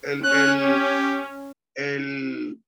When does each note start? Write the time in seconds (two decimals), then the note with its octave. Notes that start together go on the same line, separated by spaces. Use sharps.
0.24 C#4 F#6
0.63 G4